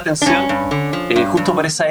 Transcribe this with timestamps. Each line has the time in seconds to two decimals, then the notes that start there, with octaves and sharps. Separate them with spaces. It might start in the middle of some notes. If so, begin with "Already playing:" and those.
0.22 D4
0.26 G2 C#4
0.49 G2
0.71 D3
0.93 F3
1.16 G2
1.37 G2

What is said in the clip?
atención eh, justo por esa